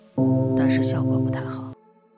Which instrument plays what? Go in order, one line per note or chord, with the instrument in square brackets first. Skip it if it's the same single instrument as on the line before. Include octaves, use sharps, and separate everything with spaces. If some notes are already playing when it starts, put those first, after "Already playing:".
[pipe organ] A2 [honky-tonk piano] C3